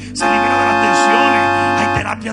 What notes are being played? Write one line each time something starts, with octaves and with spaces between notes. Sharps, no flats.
C#4 F4 A5 D#6 G6